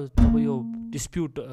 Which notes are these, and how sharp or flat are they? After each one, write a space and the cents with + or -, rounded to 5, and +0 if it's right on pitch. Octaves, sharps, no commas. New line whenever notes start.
A#3 -30